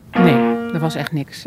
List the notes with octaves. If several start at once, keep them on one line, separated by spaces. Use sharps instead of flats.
B2 A#3
A#2